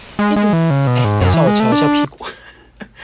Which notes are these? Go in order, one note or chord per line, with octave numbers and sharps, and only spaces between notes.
G#3
G#3
E3
C#3
B2
G#2
F#2
E3
G#3
A3
D4